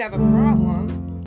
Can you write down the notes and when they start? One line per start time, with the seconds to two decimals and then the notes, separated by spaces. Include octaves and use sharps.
0.13 C2 D3 G3 A3
0.52 F2